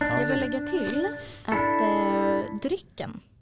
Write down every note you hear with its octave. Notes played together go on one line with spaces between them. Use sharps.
D4
D4 E4 A4